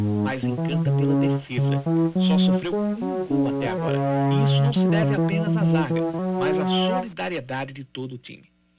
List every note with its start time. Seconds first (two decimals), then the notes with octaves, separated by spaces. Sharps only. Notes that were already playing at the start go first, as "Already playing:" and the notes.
Already playing: G#2
0.43 B2
0.58 E3
0.72 E3
0.86 C#3
1.58 C#3
1.86 E3
2.15 F#3
2.72 G#3
3.01 F#3
3.30 C#3
3.67 F#3
3.78 E3
3.88 C#3
4.76 F#3
4.90 E3
5.03 C#3
5.17 E3
5.32 E3
5.46 E3
5.61 E3
5.90 E3
6.13 E3
6.19 F#3